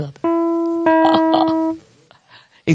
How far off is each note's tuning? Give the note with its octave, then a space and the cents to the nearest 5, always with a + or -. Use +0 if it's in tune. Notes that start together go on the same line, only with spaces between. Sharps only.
E4 +25
E4 -40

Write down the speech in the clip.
dat? ik